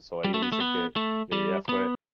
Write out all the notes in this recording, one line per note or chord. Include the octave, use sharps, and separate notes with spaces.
G3
A3
B3
A3
B3
A3
G3
B3